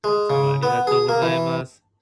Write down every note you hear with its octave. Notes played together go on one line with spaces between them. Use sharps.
G#3
C#3
B3
G#4
A#3
E3